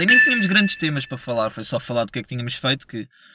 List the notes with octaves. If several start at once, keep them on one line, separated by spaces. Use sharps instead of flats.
A6 E7